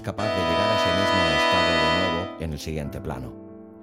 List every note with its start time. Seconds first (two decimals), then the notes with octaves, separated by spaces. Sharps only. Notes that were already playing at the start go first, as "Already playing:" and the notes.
0.18 B3 D4 E4 D#5